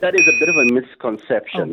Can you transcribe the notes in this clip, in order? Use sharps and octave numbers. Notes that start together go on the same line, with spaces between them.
D#7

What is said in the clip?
that is a bit of a misconception